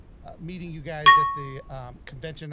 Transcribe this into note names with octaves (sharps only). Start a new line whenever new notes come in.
C#6 A#6